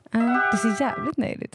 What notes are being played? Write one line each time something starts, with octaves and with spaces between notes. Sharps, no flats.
E5
F#5
G4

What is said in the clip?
Ja, du ser jävligt nöjd ut.